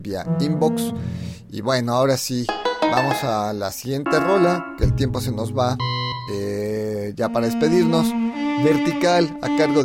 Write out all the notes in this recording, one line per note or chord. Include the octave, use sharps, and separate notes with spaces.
E3 F3
A#3
F1 A#2
G#4
B4
D#4
A5
G#4
C#4 E4 F4
G#2 B2
B2 B5 C6
A#3
D4
D4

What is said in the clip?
vía inbox. Y bueno, ahora sí, vamos a la siguiente rola, que el tiempo se nos va. Eh, ya para despedirnos, vertical a cargo